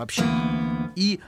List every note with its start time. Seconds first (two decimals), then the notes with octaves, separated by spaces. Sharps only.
0.17 D2 E3 A#3 B3